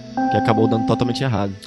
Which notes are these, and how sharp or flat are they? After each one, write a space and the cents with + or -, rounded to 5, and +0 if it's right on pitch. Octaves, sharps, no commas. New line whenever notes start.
C4 +0 G5 +0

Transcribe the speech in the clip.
que acabou dando totalmente errado.